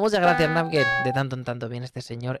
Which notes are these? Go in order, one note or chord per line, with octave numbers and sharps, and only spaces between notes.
B3 G5
C#5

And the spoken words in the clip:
Muchas gracias, Navget. De tanto en tanto bien este señor.